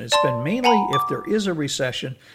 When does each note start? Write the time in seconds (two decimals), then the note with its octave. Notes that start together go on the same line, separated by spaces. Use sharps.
0.12 D5 A5 C6
0.64 F#5 G#5 A#5 B5
0.93 D6